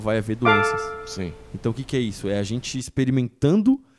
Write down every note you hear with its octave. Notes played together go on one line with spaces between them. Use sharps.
A4 F5 D6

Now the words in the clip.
vai haver doenças. Sim. Então, o que, que é isso? É a gente experimentando